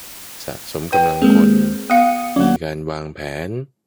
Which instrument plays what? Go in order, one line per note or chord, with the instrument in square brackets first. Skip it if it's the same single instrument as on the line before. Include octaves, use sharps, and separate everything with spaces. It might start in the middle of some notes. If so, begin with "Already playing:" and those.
[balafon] B4 G5
[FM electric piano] G#3 A#3 C4 [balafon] G#4
[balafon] B3 F5 [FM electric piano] D#6 C#7
[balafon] F#3 A#3 [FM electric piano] C#4